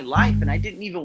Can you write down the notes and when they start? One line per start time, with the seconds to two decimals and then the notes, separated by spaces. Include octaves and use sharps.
0.16 G1 G#3